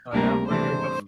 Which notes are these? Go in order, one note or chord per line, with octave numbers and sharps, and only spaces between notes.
D2 C3 G3 A#3 D4 A#4
C3 E3 A3 D4 C5